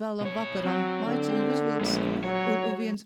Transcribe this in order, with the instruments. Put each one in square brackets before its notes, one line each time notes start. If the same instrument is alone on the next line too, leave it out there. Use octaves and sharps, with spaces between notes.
[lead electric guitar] B2 C#5
[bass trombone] F#3 [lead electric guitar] C4
[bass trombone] D3
[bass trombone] A#1 [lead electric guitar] G#3 B3
[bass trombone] F#3 [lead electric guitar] C#5